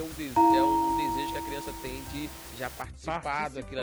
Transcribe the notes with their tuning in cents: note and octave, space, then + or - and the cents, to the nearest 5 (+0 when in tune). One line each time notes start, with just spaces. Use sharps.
E4 +0 F5 +0 A#5 +0